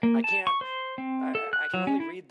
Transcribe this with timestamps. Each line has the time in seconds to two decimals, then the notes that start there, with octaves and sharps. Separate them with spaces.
0.03 A#3
0.24 A5
0.47 C#6
0.61 C5
0.98 C4
1.35 A4
1.53 F#6
1.74 F#3
1.87 C#4
2.00 E4